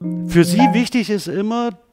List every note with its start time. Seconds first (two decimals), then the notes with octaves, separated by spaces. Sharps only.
0.01 F3 D#4
0.44 F3
0.59 D5 G#5